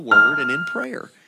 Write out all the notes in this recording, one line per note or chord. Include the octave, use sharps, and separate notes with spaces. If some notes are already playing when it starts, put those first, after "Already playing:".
F6